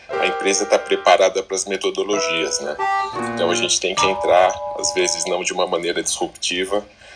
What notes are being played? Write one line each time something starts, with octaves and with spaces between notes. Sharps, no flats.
G4 A#4 C5 E5
B4 E5
G4 A5
A#2 B3 F#4
F4
D5 G#5 A#5 B5 D6